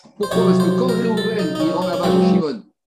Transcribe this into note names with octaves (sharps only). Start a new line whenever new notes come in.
C5
F2 C3 F#3 C#5
C5
A#4
A4
D#4
D#4
C#4
C#4
C#4
C#2 C#3 F#3 C4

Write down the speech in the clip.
Pourquoi? Parce que quand Réhouven il rend la vache à Shimon,